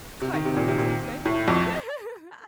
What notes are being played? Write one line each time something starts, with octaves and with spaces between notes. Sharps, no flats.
C3
D#3
C3
A#2
C3
A#2
A2
F2